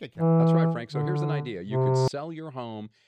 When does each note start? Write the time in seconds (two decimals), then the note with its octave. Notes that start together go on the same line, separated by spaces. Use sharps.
0.18 E3
0.92 D3
1.67 C3